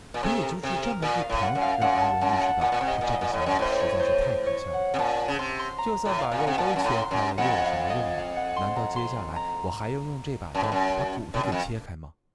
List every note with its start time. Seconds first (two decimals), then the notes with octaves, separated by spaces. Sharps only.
0.14 A#2
0.23 C3 A4
0.43 A#4
0.63 C3
0.83 A#4
1.02 A#2 A#4
1.22 F5
1.29 A2
1.42 F#5
1.55 F#2
1.62 F5
1.81 F#2 F#5
2.01 A5
2.21 F#2 A5
2.41 F#5
2.61 A#2 F#5
2.72 A#2
2.81 C3
2.88 D#5
3.01 A#2
3.14 D#5
3.21 A#2
3.33 A2
3.40 C#5
3.46 F#2
3.59 A2 C5
3.80 C#5
4.00 C5
4.46 C#5
4.73 F#5
4.94 C3
4.99 A#2 A5
5.28 C#3
5.39 C3 C6
5.59 C6
5.78 A#5
6.05 A2
6.19 F5
6.32 A#2
6.39 F#5
6.47 C3
6.58 A#2 A5
6.76 F#2 A#5
6.84 A2
6.97 C6
7.11 F#2
7.18 C6
7.38 F2 F#5
7.58 F#5
7.64 F5
7.90 D#5
8.17 F5
8.36 F#5
8.56 C6
8.76 A#5
8.96 C6
9.36 A#5
10.55 F#2 A5
10.63 A2
10.72 F#2
11.34 A2
11.43 F#2
11.52 F2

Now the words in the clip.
可也就是这么一疼，让阿伦意识到他这个想法实在是太可笑了。就算把肉都切开了，又有什么用呢？难道接下来我还要用这把刀把骨头给切开吗？